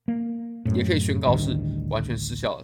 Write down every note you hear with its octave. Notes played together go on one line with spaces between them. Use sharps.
A#3
F#2 A2
A1 D2 G2 D#3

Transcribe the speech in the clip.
也可以宣告是完全失效了。